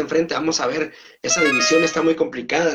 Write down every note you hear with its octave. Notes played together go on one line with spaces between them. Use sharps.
E5
F5
C#5
D#6
D#5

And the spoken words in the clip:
enfrenta, vamos a ver, esa división está muy complicada,